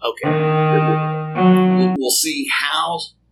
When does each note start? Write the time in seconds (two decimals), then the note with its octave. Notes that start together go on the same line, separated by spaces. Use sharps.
0.23 D#3
1.35 F#3